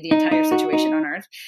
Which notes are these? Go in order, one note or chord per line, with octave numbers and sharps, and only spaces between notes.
D#4
D#4
F#4
D#4